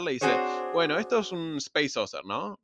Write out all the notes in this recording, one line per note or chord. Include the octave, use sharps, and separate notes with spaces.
C4 D4 F#4 G#4 C5 C#5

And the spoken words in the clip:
Le dice. Bueno, esto es un Space Saucer, ¿no?